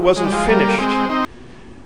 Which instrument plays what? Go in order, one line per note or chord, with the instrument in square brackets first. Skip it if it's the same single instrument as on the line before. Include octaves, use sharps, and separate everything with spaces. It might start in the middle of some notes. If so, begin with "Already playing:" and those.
[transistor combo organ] G#3
G3
F3 G#3
G3 A#3
G#3 C4
C4 D#4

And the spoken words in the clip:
wasn't finished